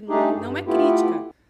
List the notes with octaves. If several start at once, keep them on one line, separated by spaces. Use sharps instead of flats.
A3 D4 D#4 G4 G#4
G2
A3 B3 E4 F4 G4